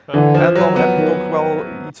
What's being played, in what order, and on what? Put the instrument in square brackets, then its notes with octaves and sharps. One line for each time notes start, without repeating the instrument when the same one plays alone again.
[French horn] D3 [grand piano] E3
[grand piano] F3
F#3
B3
[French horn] D#3